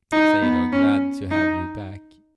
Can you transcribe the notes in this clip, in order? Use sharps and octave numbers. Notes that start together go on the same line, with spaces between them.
D#4
B3
C#4
D#4